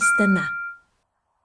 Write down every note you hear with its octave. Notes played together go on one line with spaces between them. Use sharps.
F6 D7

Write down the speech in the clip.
стена.